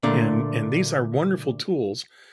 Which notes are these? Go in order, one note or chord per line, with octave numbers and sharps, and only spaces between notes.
A#2 D3 A3 D4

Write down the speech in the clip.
And, and these are wonderful tools